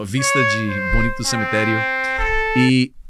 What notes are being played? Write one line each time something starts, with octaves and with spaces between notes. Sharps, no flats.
C#5
C5
C4
A4